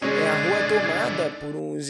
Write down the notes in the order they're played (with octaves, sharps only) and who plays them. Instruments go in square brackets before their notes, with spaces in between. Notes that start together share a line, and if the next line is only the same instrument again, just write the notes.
[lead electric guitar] D3 D#4 [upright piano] G#3 C#4 [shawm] G#4 [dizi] D5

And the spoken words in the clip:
é a rua tomada por uns